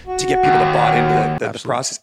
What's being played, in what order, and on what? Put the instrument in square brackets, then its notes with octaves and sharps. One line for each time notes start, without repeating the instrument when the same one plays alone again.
[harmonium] F#4
[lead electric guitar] D#2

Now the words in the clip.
to get people to bought into the, the, the process.